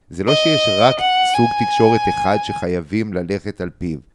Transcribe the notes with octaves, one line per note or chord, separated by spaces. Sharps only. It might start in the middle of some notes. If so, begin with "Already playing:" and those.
D#5
F#5
G#5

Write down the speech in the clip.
זה לא שיש רק סוג תקשורת אחד שחייבים ללכת על פיו.